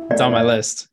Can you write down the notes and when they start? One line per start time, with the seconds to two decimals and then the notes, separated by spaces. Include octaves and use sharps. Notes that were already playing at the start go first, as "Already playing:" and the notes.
Already playing: E4
0.11 A3 D5
0.30 E4